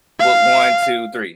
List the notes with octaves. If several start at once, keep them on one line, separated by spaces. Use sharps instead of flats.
F5